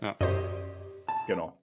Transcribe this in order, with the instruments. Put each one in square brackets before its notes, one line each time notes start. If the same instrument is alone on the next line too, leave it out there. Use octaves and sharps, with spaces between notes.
[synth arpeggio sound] F#2 C5 [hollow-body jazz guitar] G4 D5 D#5
[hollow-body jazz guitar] A5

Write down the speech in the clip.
Ja. Genau.